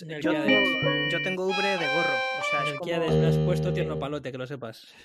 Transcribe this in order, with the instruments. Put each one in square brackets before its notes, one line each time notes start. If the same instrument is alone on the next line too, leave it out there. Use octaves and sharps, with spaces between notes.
[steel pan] D#4
[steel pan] C4 [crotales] A#6 D7 F#7
[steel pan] D3 B4 C#5
[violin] G#5 E6
C5 G5
D5 D6
[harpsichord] D#2